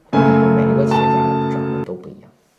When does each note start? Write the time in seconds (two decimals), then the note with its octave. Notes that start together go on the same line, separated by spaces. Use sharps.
0.13 F#2 C#3 F#3 A3 G#5
0.91 A5